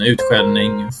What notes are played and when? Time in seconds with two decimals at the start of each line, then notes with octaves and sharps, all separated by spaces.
0.19 C5
0.39 A#4
0.59 C5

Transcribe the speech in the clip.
utskällning